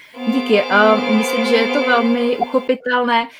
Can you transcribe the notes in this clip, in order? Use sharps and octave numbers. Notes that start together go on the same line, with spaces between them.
A#3 B3 G#4 C5 F5 D7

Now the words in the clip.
Díky. Uh, myslím, že je to velmi uchopitelné.